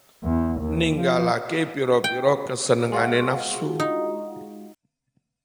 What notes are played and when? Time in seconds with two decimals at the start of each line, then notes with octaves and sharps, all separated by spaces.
0.23 E2
0.60 D#2
0.94 F3
2.04 G5
2.92 G#3 F4 F#4
3.80 D#4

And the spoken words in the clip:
ninggalake piro-piro kesenengane nafsu.